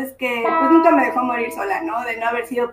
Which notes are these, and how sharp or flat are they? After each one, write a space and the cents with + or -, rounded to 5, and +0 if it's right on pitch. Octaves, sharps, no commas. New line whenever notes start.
E4 -20